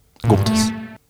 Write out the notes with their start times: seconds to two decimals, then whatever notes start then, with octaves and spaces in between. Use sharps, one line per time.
0.24 A#2
0.35 G2
0.46 A3